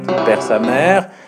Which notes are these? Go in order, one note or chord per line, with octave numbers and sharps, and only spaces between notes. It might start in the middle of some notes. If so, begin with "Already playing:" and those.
Already playing: C3 G3 C4
F#3
E3
C3 E3 G3 C4